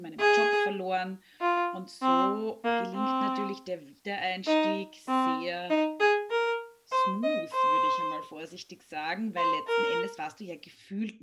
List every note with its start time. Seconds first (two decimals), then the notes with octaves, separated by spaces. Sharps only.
0.20 G#4
1.41 F4
2.02 C4
2.64 A#3
2.95 C4
4.47 D#4
5.08 C4
5.70 D#4
6.00 G#4
6.31 A#4
6.92 C5
7.23 D#5
7.53 C5
9.37 C5
9.68 A#4